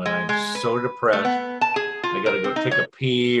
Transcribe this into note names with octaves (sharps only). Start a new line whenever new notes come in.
G#3
G#3
B4
A3
B3
A5
G#4
F4
A#4
C4
D#4
C#5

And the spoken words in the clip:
and I'm so depressed. I gotta go take a pee